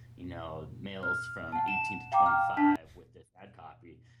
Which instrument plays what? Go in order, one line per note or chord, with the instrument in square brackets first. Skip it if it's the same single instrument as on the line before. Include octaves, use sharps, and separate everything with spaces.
[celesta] F6
F#5 A5
E7
F5 G5 A#5 D6
F6
D4 A5 B6